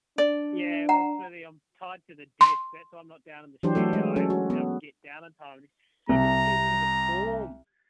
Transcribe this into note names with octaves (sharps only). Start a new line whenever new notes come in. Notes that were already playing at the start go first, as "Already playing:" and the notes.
D4 D5
F#5 A#5
C6
E3 F#3 D4 G4 C5
F#3 A3 F#4 A4
G#3
F#3 C#4 A4
F#4
B3
C2 A#5